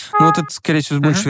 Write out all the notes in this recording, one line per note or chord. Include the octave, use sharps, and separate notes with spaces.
G#4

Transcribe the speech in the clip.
Ну вот это, скорее всего, с большей Мгм.